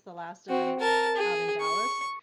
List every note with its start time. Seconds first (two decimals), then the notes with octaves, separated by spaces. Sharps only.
0.49 C4 F#4
0.80 A#4 A5
1.16 G#4
1.61 C#6